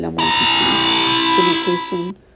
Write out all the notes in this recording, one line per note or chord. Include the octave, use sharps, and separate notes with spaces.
E4 A#5